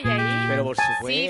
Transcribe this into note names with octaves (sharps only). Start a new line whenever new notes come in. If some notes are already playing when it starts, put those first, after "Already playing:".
A#2 G#4
G4
G#5 A5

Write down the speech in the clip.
y ahí. Pero por supuesto.